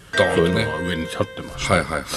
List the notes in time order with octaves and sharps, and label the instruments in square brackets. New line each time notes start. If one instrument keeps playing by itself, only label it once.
[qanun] A#4 E5 D6 [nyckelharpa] C5 [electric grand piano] G6 A#6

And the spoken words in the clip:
ドーンとねそういうのが上に立ってました、はいはいはい。